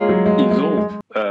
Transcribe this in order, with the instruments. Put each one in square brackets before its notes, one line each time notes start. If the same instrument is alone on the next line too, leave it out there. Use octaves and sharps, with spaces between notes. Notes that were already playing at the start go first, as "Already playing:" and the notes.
Already playing: [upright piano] G#3 [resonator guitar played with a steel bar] A#3 F4 G#4 C#5
[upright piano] F#3
G#3
G#3
G#3